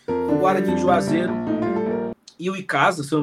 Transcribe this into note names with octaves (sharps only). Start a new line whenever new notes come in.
F2 A#4
D3 D4
G3
F2
G3
A#1
A#1
A2 D#4
G3 F4
A4
A#1 A#4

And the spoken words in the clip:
O Guarani de Juazeiro e o Icasa,